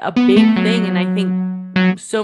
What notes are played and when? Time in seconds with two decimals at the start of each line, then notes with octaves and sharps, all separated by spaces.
0.16 B3
0.36 A3
0.56 F#3
1.76 F#3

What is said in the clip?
a big thing. And I think so